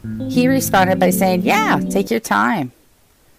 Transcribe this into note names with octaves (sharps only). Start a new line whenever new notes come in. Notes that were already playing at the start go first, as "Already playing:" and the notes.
A2
C4
E3
A2
A2
C4
F#3
A3
A3
A3
D4
F#3
B3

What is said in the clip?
He responded by saying, Yeah, take your time.